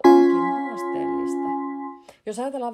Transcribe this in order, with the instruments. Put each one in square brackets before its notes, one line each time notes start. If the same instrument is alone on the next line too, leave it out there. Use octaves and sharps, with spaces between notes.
[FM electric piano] C#4 F4 G#5 C6 B6